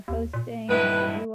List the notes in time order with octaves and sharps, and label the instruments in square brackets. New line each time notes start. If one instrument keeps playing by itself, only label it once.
[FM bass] D#2
A#2
[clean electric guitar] G2 D#4 E4 [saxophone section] B4